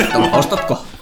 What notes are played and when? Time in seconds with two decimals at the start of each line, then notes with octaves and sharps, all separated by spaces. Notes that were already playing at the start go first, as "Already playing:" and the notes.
Already playing: E3
0.10 F#5 A5
0.24 A5
0.33 E3 E5 G#5
0.57 C#5 E5